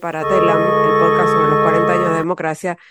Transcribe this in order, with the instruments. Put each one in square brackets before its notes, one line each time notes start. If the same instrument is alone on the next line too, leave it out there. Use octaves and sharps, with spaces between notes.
[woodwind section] C#2 D3 G#4 A4 D#5 C#6